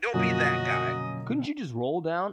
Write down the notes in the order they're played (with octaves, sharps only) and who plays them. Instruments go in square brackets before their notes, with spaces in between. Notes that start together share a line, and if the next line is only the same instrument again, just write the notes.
[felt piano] F#2 F3 A#3 [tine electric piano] B2 D3 [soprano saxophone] F#4 [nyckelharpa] D#5 D#6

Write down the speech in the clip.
Don't be that guy. Couldn't you just roll down?